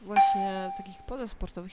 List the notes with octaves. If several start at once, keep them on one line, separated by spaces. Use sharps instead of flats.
G5